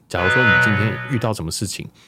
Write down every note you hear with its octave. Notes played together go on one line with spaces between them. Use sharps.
B2 F#3 B4